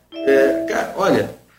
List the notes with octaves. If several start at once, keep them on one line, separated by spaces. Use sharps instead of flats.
E4 D5 E5